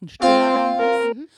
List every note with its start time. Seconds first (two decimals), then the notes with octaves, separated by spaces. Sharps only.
0.22 C4 F4
0.79 A#4